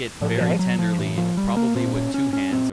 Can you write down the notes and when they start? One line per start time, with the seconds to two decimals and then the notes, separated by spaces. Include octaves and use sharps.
0.21 A2 F3
0.41 F3
0.59 F#3
0.79 F3
0.98 A2 E3
1.18 F3
1.37 G3
1.57 A#3
1.76 A#2 C4
1.94 C#4
2.14 C#4
2.33 C#4
2.53 A#2 C4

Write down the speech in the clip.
it very tenderly, probably with two hands,